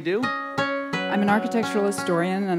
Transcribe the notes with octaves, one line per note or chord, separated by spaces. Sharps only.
C#4 D#5
C#4 C#5
F#3 B4
F#3
C#4
C#4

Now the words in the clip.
do? I'm an architectural historian, and